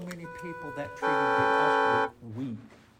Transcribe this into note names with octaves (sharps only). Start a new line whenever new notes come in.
B4
C#4 A4 B4 G5